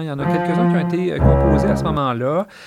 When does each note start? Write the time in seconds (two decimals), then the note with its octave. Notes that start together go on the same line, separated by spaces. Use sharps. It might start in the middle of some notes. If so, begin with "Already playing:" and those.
0.20 F3
1.20 C#2